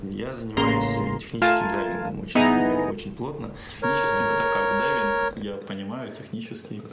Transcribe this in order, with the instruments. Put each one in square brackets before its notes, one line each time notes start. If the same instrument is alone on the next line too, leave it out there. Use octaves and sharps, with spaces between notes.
[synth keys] A1 C#3 A#3 A#5 C6
A3 F4 A#4 F5 G#5 A5
B3 D#4 E4 G#4 G#5 A#5
[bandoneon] A#4 C#5